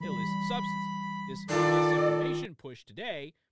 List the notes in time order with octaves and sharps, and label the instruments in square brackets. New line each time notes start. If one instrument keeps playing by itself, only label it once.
[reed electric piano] E3 G3 [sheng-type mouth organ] B5
[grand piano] D#3 F4 [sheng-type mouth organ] A4 [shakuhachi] D5